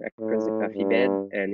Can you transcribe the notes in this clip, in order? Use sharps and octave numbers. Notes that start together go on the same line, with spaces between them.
A2
G2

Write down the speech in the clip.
across the coffee bed and